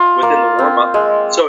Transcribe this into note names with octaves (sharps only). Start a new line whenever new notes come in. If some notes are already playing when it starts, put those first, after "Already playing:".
Already playing: F4
A#3
C4
G#3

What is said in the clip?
within the warm up. So